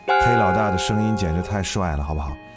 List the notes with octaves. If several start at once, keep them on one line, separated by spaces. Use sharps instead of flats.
G4 C5 F#5 G#5 F6 F#6